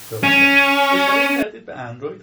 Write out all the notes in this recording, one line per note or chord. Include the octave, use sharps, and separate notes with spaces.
C#4